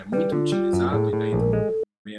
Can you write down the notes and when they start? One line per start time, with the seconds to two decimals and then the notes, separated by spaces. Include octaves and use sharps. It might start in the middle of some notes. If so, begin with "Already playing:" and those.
0.12 G3 B4
0.32 D3 F4
0.52 G3
0.73 F#2
0.92 A2 G#4
1.13 A2
1.33 A#1
1.40 A#4
1.52 G#3 A4